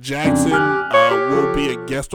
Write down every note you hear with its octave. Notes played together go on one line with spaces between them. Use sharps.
F2 C#3 D4
G4 G#5 F6 F#6
C#5
G4
F3 A4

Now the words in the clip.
Jackson uh, will be a guest